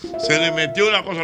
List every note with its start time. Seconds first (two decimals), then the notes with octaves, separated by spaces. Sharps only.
0.04 F4
0.14 E5
0.23 A#4
0.33 E5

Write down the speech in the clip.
Se le metió una cosa.